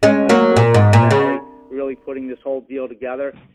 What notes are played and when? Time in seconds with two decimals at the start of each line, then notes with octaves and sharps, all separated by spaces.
0.03 G#3 C#4
0.29 F#3 A#3
0.56 A#2
0.74 G#2
0.93 A#2
1.10 C#3